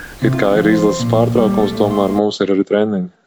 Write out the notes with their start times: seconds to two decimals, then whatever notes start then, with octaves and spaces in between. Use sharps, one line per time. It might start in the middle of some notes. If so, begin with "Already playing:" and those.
0.22 C3
0.33 F4
0.55 F3
0.68 C5
1.00 A#2
1.36 G3
1.57 A4
1.72 A2
1.91 C6